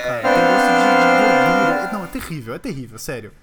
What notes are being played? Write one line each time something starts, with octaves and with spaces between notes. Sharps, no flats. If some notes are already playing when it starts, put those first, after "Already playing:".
B3 C4 D4 C5 F5 F6